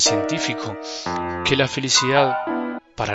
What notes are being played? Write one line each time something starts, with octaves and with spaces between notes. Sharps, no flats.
D#4 A#4 D5 E5 F#5
F2
D#7
B5 C6 D#6 F#6
D#5 F#5 G5 A5 F6
B3 D4 E4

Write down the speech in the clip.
científico? Que la felicidad para